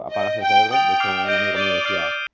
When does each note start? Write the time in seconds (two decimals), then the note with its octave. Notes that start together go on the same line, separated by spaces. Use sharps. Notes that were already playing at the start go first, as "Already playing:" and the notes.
0.14 D#5 G6 D7 G7
0.43 G5 G6 D7 G7
0.71 G5 D#6 A6 D7 F7
0.99 D6 F6 C7 F7
1.28 D#5 G6 D7 G7
1.57 D5 G6 C7 D#7 G7
1.85 D6 F6 C7 G7